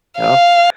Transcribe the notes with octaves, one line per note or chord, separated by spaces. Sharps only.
F5